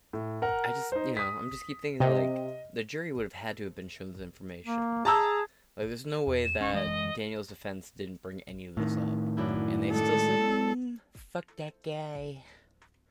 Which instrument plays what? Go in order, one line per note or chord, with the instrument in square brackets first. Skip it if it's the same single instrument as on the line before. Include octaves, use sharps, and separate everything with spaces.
[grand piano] A2
A#4 F#5 A#5
D#4 C5
D#6 B6
[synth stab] C3 [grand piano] D#5
[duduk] A#3
[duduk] G#4 [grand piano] A5 A#5 E6
[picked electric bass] E2
[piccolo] E7
[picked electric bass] D1 C#4 [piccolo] C#6
[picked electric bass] F#2 E3 G#3 [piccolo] D#5
[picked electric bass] A2 D#3
[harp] F#2 D4 E4
[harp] G#3 D4 C#7 [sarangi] A4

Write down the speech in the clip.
I just, you know, I'm just keep thinking like the jury would have had to have been shown this information. Like, there's no way that Daniel's defense didn't bring any of this up. And they still said, mm, fuck that guy.